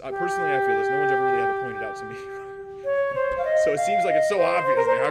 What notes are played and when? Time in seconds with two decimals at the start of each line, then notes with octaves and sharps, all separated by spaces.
0.10 G4
2.85 C#5
3.15 C5
3.38 F5
3.45 D#5
3.76 F5
4.07 D#5
4.37 C5
4.66 C5
4.76 A#4
4.87 C5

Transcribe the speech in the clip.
I, personally, I feel this. No one's ever really had to point it out to me. So it seems like it's so obvious. Like, how